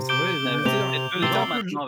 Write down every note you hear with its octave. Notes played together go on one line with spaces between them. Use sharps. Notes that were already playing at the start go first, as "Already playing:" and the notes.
Already playing: C3 C4
D6 G6 D7 G7
C3 C4 G6 D7 F7
C3 C4 E6 A6 C7 G7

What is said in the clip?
C'est vrai. On était, on était un peu,